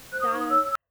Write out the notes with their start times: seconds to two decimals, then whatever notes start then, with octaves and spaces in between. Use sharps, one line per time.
0.13 C5 F#6
0.21 D#6
0.30 D#4 C#6
0.40 D#6
0.49 C#5 E6